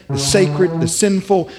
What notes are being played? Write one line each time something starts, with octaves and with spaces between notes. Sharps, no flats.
C#3
D3
E3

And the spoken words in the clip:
the sacred, the sinful,